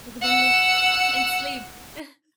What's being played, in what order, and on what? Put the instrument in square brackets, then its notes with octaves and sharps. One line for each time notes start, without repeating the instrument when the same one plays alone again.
[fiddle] F#5 E6